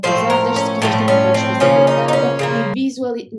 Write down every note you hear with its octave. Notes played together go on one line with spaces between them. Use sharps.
A2 F3 A3 C5
A#4
C#4
A2 F3 A3 C4
C#4
C4
C#3 F3 A#3 C#4
D#4
D#4
C#4
C#3 F3 A#3